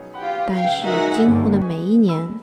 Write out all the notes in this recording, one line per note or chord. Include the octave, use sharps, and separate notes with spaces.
F4 G4
F5 G5
D#4 F#4 G#4 A#4 E5 F#5
G1 D#2 D3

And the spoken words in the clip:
但是今后的每一年，